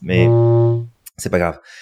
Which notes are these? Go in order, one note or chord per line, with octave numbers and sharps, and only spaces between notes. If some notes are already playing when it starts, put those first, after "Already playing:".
A#2